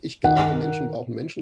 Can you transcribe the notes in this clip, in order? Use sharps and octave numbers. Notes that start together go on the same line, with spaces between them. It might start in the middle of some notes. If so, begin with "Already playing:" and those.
D#3 F#5